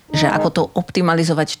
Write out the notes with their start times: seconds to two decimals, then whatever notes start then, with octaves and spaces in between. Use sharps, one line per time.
0.11 D#2 D#4
0.33 D#3 G#3 D#4
0.55 F#2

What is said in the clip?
že ako to optimalizovať